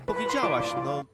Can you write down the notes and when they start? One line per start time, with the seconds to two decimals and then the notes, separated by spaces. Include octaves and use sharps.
0.08 B4
0.16 B5
0.26 B4 C6
0.43 F4 D5 D6
0.60 F4 D5 D6
0.77 F4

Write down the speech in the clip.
powiedziałaś, no